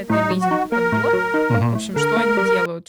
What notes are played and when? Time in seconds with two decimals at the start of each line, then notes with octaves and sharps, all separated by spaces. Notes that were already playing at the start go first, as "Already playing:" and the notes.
Already playing: A#3
0.10 A2 D#4
0.31 F#3
0.41 F#4
0.51 D#4
0.72 A#3 A#4
0.92 A2
1.13 F#3
1.34 D#4
1.54 A#3
1.75 A2
1.95 D3 A#4
2.17 A#3
2.37 G3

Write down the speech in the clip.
Это Amazing и подбор. Угу. В общем, что они делают?